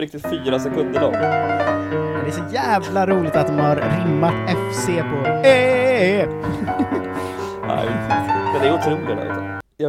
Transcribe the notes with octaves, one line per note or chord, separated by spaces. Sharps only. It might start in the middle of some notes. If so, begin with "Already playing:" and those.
F2 D#5
C3
F#3
G2 E5
E5
D#3 F#5
F5
G2
F5
D5
G2 D#5
D#3
G2
G2
G3
G2
F#2 D5
D#5
F#3 E5
F#2 D5
A2 E5
F#3
A2
G3
B2
B2
D#3 F5
G#2
G#2
D#3
D#3
G2
F#2 F#5
F#2
F#2
G3
A2
A2
G2 G#5
A5
G3
A#5
G2 E5
F5
D#3 G5
G2
G2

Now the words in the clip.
riktigt fyra sekunder lång Ja, det är så jävla roligt att de har rimmat FC på eh. Nej, men, Den är otrolig den här låten Jag